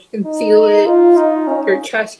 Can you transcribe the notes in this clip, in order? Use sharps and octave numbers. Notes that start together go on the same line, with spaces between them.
D#4
F4
D#4
C#4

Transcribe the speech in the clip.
you can feel it your chest